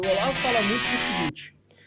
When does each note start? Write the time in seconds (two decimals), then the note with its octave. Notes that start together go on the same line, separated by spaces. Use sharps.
0.03 F3
0.36 G3 E4
0.50 F#4 D#5
0.85 E2